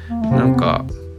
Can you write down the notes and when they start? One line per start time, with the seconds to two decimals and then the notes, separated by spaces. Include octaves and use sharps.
0.09 A#3
0.21 A3
0.31 C3 A#3
0.42 C4
0.53 B3
0.65 A#3